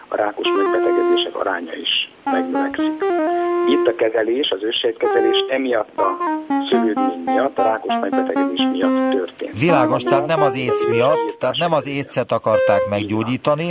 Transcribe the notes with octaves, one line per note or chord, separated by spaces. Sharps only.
F4
G4
F4
C#4
C4
C#4
D#4
G4
F4
D#4
F4
G#4
G4
D#4
F4
F4
D#4
C#4
A#3
C4
C4
C4
A#3
C4
C#4
C4
C4
C#4
D#4
F4
G4
G#4
G#4
A#4
C5
A#4
C5